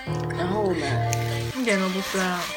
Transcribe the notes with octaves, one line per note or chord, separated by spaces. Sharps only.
D#1
A#2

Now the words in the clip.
然后我们一点都不酸啊。